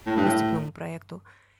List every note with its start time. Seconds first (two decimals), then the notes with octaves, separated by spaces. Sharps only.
0.06 A2
0.16 G2
0.26 A2